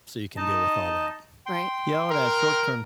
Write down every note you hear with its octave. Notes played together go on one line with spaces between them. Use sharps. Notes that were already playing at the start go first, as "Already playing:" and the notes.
D#4 D#5 A5
G5 C6
A#4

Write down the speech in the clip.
so you can deal with all that. Right. Yeah, I would add short-term